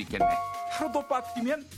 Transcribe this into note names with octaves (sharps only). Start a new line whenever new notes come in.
F5 C#6